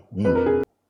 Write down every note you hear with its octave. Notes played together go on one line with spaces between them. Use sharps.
F2 B4
A#4
G#4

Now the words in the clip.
อืม